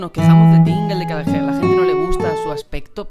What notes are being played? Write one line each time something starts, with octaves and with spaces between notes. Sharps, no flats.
E3
G#4
C#4
F#4
A4